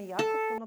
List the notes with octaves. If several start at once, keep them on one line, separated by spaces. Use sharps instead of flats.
A4